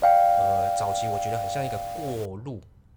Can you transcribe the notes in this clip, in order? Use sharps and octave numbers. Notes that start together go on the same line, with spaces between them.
D5 F5 G5